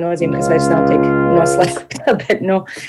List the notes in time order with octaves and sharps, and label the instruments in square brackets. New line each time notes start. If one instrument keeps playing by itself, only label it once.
[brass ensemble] C#2 F4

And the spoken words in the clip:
nozīme, kas vairs nav tik noslēpta, bet nu,